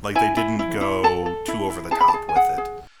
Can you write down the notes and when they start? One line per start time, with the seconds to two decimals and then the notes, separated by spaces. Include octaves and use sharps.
0.15 E4 G#5
0.37 E4
0.59 E4
0.81 E4
1.04 A4 A5
1.26 A4
1.48 E4
1.70 E4
1.91 G#4 A5
2.01 B5
2.08 A5
2.14 G#4
2.29 G#5
2.36 G#4 F#5
2.58 G#4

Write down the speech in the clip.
Like they didn't go too over the top with it